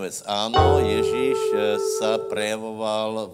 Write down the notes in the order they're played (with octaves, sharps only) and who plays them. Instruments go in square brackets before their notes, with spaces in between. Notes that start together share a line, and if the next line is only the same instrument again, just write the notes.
[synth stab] F2 D#3 F#5 [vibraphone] G4 [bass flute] A4